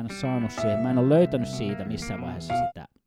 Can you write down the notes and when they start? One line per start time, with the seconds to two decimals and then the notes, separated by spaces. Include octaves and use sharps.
0.10 G3
0.25 E4
0.41 B3
0.57 A#2 E5
0.74 C2
0.90 F3
1.06 C2
1.21 C2
1.38 C2
1.53 B2
1.69 A#3
1.86 E2
2.02 A#3
2.18 B2
2.34 E2
2.50 B2 F5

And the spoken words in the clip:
en oo saanut siihen, mä en oo löytänyt siitä missään vaiheessa sitä